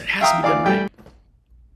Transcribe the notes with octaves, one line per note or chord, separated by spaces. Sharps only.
E5 F5 G5 A#5 D#6
E3 D5 F5 D6
G3 A3 G5